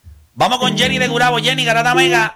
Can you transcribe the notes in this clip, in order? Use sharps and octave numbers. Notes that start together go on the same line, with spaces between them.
D#3 G3 A3
D#3 C4
F4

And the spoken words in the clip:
Vamos con Jenny de Gurabo. Jenny, Garata Mega.